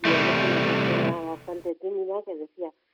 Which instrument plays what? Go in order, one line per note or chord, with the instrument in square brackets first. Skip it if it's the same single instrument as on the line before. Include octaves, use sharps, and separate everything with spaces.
[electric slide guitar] C3 E3 F3 G3 A3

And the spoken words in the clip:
y él es una persona bastante tímida que decía,